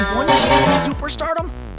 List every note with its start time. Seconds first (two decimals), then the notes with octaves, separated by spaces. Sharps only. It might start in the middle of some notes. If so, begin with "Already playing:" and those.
Already playing: G3
0.28 B2
0.40 A2
0.50 B2
0.66 F2
0.75 E2